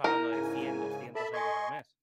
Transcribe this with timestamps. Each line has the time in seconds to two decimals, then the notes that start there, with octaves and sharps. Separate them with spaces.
0.04 E4 A#4 A#5 G6
0.31 G#2 C#3 G#5
1.15 A4 E5 A5 B5 B6
1.34 D#5 G#5 C6 C#6 G#6